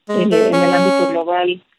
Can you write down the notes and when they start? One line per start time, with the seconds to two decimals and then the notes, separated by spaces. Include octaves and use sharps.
0.09 G#3
0.32 A3
0.53 C#4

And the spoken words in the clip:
Eh, en el ámbito global